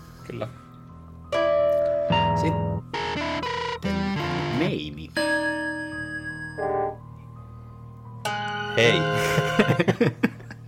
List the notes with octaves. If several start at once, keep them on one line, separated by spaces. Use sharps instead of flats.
E4 D5
E2 G#2 A#5
G#4 A#4
D4 E4
A#4 B4
G3
D3 F4
D#4 D5 G#6
D3 G#3 G4
G#3 F#6
D#3 C5 F5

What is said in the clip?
Kyllä. Sitten on Meimi. Hei.